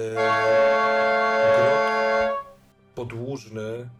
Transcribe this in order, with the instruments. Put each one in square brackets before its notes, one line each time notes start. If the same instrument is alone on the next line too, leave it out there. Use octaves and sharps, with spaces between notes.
[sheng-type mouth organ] A3 F5 [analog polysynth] C#5